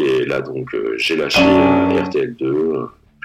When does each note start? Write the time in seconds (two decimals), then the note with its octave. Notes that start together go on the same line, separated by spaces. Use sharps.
1.34 F#2 F#3 C#4 D4 D5 D#7